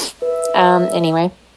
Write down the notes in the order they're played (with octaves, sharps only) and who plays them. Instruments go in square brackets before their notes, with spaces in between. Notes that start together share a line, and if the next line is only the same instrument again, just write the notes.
[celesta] B4 [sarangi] E5